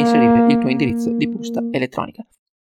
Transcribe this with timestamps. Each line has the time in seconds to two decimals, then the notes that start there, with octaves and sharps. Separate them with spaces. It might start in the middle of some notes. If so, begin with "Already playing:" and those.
Already playing: A#3
0.71 A#3
1.39 A#3